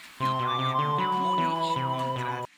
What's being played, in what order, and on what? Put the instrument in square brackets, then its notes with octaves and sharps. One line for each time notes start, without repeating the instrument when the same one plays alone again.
[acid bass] C3 [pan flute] C6
[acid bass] B2
[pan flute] D6
[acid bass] C3
[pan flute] C6
[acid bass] D3
[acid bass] F#3 [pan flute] B5
[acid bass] E3
C3
B2